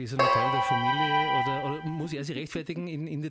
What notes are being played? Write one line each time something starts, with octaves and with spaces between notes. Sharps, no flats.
C5 C#5 G5 B5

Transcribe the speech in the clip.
Ist er noch Teil der Familie oder, oder muss er sich rechtfertigen in, in der